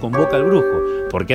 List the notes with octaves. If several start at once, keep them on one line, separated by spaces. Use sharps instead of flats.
G4 C#5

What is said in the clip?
convoca el brujo? Porque